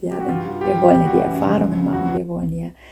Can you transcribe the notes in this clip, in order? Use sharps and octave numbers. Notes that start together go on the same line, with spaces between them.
G4
F#4
G2 F4
G3
G2 G4
G3
A1 G4
F#4
E3
F#2
F3
F#1
C#3
E2 F#4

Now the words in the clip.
Ja, denn wir wollen ja die Erfahrungen machen, wir wollen ja